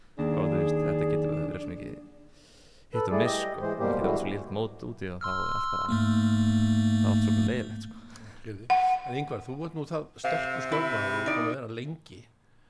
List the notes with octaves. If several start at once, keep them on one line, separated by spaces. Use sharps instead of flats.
D#2 D4 G#4
A4 B4
G3 A3 E4 G#4 D5
G4 D#5
E3 G#3 C5
B2 G3 A#3 G4 C5
D3 E3 G3 G#3 E4 F#4
C6 E6 F6
G#2 A3 A#3
F#5
C3 F5
E4
D#4 D5